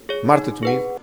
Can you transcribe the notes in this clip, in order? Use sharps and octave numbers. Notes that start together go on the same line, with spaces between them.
G#4 C#5
D#4
G#4 B4 F#5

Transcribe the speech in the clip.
Marta Temido,